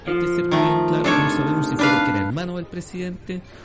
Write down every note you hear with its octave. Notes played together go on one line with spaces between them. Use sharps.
F3
D#3 A3
C3 D#3 D4 A4 C#5
D4 B4 F5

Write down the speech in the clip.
Hay que ser bien claro, no sabemos si fue porque era hermano del presidente